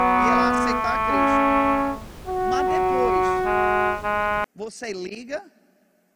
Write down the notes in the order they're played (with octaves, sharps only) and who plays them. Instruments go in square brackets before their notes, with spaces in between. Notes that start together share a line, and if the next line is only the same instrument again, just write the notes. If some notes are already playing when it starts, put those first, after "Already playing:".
Already playing: [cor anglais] F#3 [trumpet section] B3
[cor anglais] A3
[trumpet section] C#4
F#4
[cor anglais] F#3
G#3
G#3